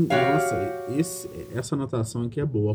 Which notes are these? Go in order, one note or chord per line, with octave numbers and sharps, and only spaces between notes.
F#4 G4 C#5 F5